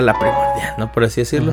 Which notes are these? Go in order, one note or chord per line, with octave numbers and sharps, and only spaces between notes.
A5
B5
C#5
G#5